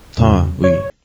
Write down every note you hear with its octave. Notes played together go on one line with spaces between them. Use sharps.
E2 C#3 F#3
C#5